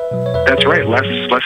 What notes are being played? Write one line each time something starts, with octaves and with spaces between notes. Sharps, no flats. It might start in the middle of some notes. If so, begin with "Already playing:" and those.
Already playing: B4 E5
B2 F#3
C#5
E2 B4 E5
B2 F#3 G#4 C#5
G#2
F#3 B3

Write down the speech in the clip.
That's right. Less less